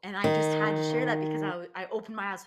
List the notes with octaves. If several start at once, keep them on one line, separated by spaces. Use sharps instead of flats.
D#3